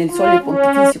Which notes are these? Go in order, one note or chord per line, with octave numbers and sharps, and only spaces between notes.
F4
C#4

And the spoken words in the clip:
el solio pontificio